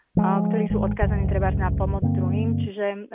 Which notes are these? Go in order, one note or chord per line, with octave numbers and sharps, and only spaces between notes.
F3 G#3
A1 G#3
G#1 C#2 F#2
G2 D3 A#3 C4